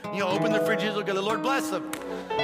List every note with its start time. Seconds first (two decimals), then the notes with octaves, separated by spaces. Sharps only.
0.04 G#3
0.20 G#3
0.30 D#3 E3
0.51 B3
0.66 C#4
1.29 D#4